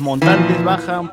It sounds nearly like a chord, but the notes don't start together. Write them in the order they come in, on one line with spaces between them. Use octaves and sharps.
E3 F3 A#2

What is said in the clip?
montantes bajan